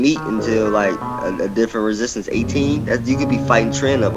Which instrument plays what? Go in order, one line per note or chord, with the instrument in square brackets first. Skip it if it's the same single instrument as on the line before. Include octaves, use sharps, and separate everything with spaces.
[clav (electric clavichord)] D#3
G#1
A3
A3
B2
[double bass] F#1 C2
A#2
F1 C#3
C#3
F2 A2